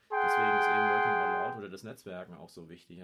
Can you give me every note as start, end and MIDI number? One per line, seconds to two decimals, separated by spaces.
0.12 1.56 68
0.12 1.56 78
0.12 1.56 79
0.12 1.56 84